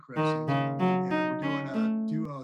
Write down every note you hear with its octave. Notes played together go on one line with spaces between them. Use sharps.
D#3
C#3
F#3
D#4
C#4
A3